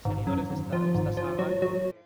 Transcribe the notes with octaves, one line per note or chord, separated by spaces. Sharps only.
G#1
F#2
G#1
F3
G#1
F3
F#3
F#3